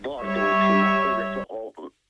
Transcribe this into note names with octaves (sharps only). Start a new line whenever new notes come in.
G3 C#5 E5